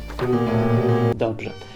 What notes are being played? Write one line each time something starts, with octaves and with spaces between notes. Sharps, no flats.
B2
A#2
A2
A#2
B2
A#2